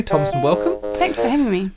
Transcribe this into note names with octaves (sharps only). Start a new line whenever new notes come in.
G3
F4
G#2
G#2
A#2